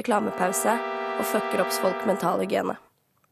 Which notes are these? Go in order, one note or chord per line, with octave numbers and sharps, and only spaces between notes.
A#3 B3 G4 E5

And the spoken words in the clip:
reklamepause og fucker opp folk mental hygiene.